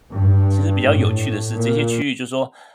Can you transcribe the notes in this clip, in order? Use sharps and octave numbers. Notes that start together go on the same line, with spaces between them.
G2
A2
A#2